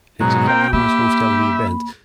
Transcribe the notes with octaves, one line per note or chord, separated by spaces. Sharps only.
G#2 B2 F#3 A#5
A#3 C4 G5
A#3 G4 E5 B5